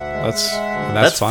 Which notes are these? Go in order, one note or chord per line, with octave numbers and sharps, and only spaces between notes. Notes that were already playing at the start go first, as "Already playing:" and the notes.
Already playing: D2 E5 F#5
G#3
G#3
G#3
D2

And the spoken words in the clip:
That's and that's, That's, fine.